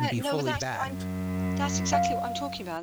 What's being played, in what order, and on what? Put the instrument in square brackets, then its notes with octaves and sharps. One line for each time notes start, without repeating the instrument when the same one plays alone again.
[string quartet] F#2
[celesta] F5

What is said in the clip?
and be no, fully backed. That's exactly what I'm talking about.